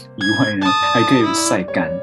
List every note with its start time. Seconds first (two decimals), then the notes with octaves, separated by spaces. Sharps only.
0.21 G#6
0.61 A5 D#6
1.23 E4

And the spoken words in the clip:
以外呢，还可以晒干。